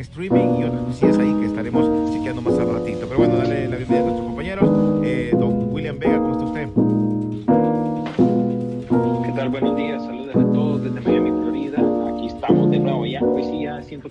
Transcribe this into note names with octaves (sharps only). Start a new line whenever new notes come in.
B2 A#3 D4 F4 B4
G#3 D#4 G#4 B4
A#3 D#4 A#4
F3 B3 D4 G#4
A#2 F#3 D4 F4
A#3 F4 B4
D#3 G#3 B3 D4 G#4
B2 G#3 B3 F4
A#3 D#4 G#4 B4
A#2 G#3 D#4
D#3 A#3 D4 F4 B4
B2 G#3 B3 F4
B2 A#3 F4 A#4
A#3 D4 G#4
B2 G#3 D4
F#3 A#3 D#4 G#4 B4
A#3 D4 F4 G#4
D3 F3 G#3 D4
A#3 D4 F#4 B4